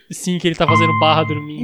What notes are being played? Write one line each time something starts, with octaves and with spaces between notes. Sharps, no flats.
A2 C6